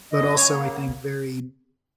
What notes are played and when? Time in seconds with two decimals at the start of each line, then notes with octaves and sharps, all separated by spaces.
0.13 F#2 D#5
0.37 C#5
0.48 C#3 F#3 A#3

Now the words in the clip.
but also I think very